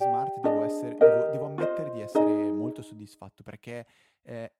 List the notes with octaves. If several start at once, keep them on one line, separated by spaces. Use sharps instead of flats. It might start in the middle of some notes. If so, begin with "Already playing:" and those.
Already playing: G4 D5 G5
D4 G#4 D#5
G4 A#4 D#5
F4 C5 D#5
D#4 G#4 D#5